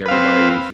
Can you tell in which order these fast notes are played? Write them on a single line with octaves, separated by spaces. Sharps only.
B4 F5 C4